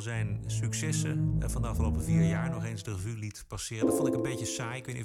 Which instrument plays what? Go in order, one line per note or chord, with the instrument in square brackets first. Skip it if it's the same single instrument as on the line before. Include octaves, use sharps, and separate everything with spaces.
[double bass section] A1
A2
D#3
A1
D#2
E3
[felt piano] C4 E4 F4 A4 C5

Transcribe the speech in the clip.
zijn successen eh, van de afgelopen vier jaar nog eens de revue liet passeren. Dat vond ik een beetje saai. Ik weet niet